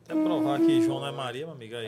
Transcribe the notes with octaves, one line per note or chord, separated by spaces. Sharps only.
D#4
E4